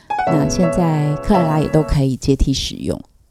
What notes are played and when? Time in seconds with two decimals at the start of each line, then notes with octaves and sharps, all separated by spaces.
0.10 G#5
0.19 F#5
0.27 C#2 B2 G#3 B3 C#5 E5
0.63 C#5 E5
1.34 C#2 B2 A#3 C#5 E5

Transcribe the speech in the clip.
那现在克莱拉也都可以接替使用。